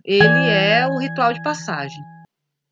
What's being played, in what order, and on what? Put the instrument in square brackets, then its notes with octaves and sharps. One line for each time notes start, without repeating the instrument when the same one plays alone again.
[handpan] E3 D5 [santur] G#5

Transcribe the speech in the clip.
Ele é o ritual de passagem,